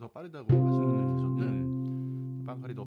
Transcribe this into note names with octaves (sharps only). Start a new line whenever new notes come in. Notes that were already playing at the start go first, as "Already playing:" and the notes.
C3 F4